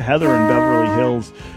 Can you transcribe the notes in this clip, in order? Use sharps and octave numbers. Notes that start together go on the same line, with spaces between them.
D#4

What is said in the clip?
Heather in Beverly Hills,